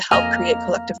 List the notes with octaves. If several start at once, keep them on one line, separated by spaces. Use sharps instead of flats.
F2 A#3 D#5 F5 G#5 A#5 F6